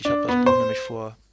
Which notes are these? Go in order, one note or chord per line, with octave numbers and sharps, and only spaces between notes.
D4
B3
C5